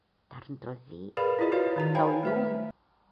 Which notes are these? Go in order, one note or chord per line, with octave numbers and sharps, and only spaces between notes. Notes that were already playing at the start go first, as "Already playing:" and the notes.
G#4 A#4 B4 D5 F5 B5
E4 F4 G#4 D5 D#5
F#4 B4 C#5 D5 F5
D#3 D#4 A#5
C5 C#5 F5 G5 G#5 B5
A3 B4 E5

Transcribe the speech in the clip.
dar într-o zi, sau luni,